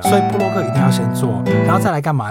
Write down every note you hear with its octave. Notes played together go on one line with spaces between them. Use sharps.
A2 G3 F#5
F#5
E5
B2 F#3
A2 E3 G3 B4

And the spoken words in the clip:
所以布洛克一定要先做，然后再来干嘛？